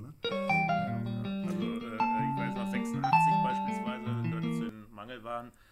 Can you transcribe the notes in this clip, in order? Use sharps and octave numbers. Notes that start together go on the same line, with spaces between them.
A#4
G3 C#5
E3 G5
G3 F5
A#2
G3
G3
F3
A#3
A#3
A#3 A5
C#3
G3
G3
A#3
C#3
G5
E3 A5
G3
G3
A3
A3
A#2
E3
A#3